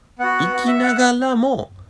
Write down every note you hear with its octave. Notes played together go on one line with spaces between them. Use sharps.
B3 F#4 F#5
E5
F#5